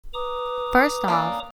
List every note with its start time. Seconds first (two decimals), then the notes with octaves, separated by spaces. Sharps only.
0.14 B4 A#5 D6 D#6
1.08 A#3 C#4 D4